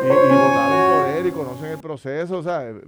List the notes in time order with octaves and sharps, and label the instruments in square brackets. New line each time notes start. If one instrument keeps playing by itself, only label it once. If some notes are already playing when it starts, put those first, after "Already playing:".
Already playing: [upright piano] C5
[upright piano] C5 [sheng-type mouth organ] C#5
[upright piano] C#4 [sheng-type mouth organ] G#5
[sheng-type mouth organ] C#5
F#4